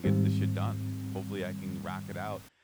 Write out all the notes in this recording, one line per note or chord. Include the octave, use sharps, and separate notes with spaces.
G#2 D#3 G3 C4